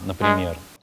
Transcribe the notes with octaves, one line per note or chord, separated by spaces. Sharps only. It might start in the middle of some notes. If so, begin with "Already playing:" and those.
G#3